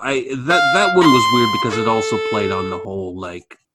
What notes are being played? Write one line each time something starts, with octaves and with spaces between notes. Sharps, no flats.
F5
C6
A4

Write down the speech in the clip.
I that that one was weird because it also played on the whole like